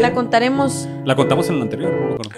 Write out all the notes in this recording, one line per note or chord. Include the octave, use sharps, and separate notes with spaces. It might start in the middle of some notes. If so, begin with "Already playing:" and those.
Already playing: C#3 E3 B4
C#3 E3
C#3 E3 B4
A4
B4
C#3 E3 B4
A4
G4